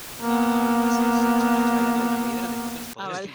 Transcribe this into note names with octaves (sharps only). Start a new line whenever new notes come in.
A#3 B3